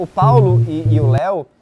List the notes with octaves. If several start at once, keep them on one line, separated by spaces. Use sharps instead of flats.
C#3
C3
A#2
A2
A#2